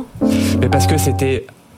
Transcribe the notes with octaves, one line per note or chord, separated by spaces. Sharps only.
F#2 A3 C4 D4
G5